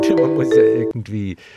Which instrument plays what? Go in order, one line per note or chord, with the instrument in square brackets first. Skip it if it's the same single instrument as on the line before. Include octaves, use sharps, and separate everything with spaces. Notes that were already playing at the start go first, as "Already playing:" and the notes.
Already playing: [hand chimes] E4 G4 D5
[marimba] B4
A4